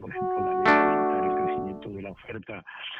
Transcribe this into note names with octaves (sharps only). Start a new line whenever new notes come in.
F#4
A3 D4